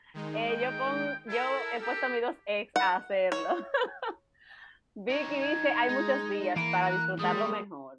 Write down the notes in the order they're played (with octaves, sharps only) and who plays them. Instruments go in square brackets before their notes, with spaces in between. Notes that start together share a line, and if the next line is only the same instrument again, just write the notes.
[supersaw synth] D#3 G#3 D#4
[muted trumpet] G5
[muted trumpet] E4 [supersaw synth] A4 A#4 E6
[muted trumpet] G4
[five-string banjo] F#5
C#5
[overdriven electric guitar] D#4 C#5
[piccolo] G#6
[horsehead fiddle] G#3 [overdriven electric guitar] D#4
[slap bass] E3 [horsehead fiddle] A#3 [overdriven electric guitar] F5 A#5 [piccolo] D7
[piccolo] F#6
[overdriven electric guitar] G3 [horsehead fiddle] G#3 A#3 [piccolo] D#6